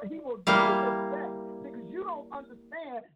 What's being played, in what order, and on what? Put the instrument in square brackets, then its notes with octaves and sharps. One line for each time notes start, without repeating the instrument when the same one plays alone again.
[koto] G3 A#3 E4 F5